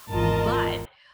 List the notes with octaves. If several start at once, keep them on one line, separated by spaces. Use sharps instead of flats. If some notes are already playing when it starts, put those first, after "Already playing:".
G#1 E2 F4 A#4 D#5 A5